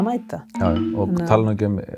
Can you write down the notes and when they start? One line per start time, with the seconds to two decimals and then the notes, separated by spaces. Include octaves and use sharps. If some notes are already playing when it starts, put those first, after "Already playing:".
Already playing: A3
0.55 A#3
0.65 D#4
0.76 E4